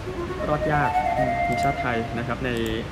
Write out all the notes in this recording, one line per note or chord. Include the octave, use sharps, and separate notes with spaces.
F#4
F4
F#4
D#5
D#5
D#5
F#5
A5
F#5
F5
D#5
F5